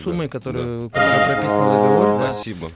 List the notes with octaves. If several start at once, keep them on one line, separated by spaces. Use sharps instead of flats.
C#3 D#5 F5
G#2 G#3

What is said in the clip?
суммой, которая, Да, которая прописана в договоре, да, Спасибо.